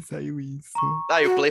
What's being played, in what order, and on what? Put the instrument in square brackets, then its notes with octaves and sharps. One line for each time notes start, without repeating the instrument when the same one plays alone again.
[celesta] A#5 C#6
[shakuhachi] F#4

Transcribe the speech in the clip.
saiu isso? Ah, e o play